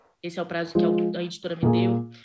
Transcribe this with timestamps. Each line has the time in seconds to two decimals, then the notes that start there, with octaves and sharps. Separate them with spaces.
0.75 F3 G#3 F4
1.63 A#2 A#3 F4 G#4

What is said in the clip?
Esse é o prazo que a editora me deu,